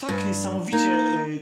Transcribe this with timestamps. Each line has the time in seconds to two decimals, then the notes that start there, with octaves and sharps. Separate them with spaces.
0.09 G2
0.73 A#3 D#4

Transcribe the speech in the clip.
tak niesamowicie, y,